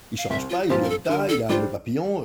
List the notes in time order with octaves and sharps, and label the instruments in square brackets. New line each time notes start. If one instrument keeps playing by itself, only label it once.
[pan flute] F5
[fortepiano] C2 [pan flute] E5
[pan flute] F4
[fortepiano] A#2 F3 C4 F4 [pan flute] G4
[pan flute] A#4
A4
C5
[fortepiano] D3 [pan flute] A#4
[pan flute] A4
[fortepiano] G3 D4 G4 C5 [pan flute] F4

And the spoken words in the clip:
Il change pas, il vieillit pas, il a un nœud papillon.